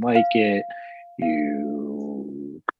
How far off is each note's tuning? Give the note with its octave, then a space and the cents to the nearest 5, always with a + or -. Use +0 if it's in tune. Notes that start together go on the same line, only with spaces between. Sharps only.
F5 -10
F5 -25